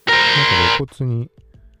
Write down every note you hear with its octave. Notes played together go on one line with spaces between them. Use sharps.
A#4 C5